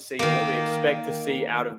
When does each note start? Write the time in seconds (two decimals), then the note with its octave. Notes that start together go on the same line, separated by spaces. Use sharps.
0.19 D#3 A#3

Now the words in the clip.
see and what we expect to see out of